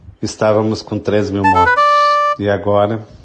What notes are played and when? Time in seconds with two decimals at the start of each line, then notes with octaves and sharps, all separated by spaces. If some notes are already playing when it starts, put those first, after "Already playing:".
1.44 A5
1.55 A4
1.66 B4
1.77 D5